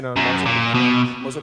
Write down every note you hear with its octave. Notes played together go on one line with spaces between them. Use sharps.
F#2
A#2
B2